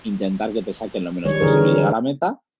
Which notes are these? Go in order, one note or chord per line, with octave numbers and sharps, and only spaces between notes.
D#3 G3 C#5
D3 E3 G#4 A#4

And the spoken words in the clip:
Intentar que te saquen lo menos posible. Llegar a meta,